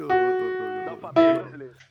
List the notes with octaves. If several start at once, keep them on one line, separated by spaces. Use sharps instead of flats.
F#4
E4